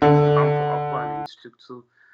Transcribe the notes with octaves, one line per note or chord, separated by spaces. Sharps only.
D3